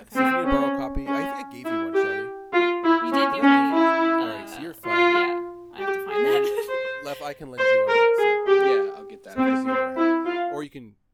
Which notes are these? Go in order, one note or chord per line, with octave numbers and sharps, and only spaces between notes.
C4
C#4
C#4
E4
G4
F4
E4
C#4
C#4
E4
F4
G4
G#4
C5
C5
A#4
G#4
G4
C4
C4
E4
F4